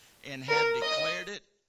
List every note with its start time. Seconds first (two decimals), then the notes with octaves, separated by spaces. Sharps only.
0.49 A#4
0.81 D#5